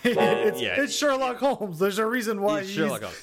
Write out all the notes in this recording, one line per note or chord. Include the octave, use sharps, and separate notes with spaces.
G4 A#4 C#5 D5 F#5 G#5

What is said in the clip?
it's, yeah. it's Sherlock Holmes. There's a reason why he's, Sherlock Holmes.